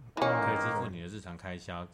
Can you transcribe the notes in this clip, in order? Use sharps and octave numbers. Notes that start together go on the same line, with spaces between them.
D#3 E3 A#3 C#4